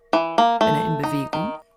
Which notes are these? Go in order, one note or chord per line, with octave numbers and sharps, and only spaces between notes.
E3
A#3
A3
D#4
D#3